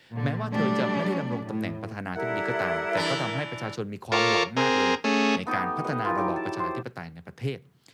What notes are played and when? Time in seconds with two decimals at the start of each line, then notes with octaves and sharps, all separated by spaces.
0.12 A#2 D3
0.51 F#3 G3 A3 D4 D5
1.45 A2
2.15 G3 E4 A4 A#4 D5 F#5
2.97 E3 D4
4.12 F4 A4 A#4 C#5 D6
4.57 C4 G#4 A#4
5.04 A3 C#4 G#4
5.45 A3 B3 D#4 G4
5.84 A#4 B4 D#5
6.04 E3 F4 A#4
6.18 D#3 F#3 E4 G4
6.36 A5
6.59 C5